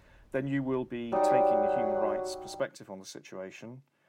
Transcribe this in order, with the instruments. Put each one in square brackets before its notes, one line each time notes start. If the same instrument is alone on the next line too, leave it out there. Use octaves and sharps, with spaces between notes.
[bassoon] F#3 [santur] G3 D#4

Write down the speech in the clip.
then you will be taking a human rights perspective on the situation,